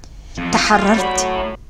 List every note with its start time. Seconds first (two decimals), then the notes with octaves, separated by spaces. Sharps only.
0.38 F2
0.53 F4 F5
0.82 G3
0.97 A2 F#3 B5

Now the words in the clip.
تحررت